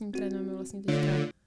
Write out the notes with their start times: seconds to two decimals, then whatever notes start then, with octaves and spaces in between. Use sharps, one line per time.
0.14 C4 F#4
0.88 D3 A3 F4 C#5